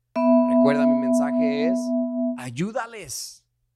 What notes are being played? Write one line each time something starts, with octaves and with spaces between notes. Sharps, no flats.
B3 E5